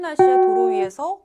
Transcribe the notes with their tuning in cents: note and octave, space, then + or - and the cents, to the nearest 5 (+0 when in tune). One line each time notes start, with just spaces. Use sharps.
F#4 +0 G5 -35